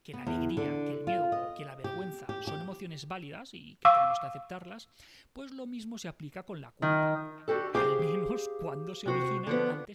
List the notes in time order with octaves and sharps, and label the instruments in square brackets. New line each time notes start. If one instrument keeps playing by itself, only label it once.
[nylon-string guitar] B3
E2
D3
F4
D#5
G4
G4
G4
[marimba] F5 C#6 D6 E6
[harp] D#3
[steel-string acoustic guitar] D4 F#4 G4 A4
G4 G#4 C5 F5
C3 F#4 C5
D3 F3 B3